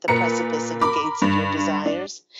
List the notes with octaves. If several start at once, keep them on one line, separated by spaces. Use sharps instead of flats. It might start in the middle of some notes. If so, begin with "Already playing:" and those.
A#2 B4 A#5 C#7
A#4 B5 D6
G2
D4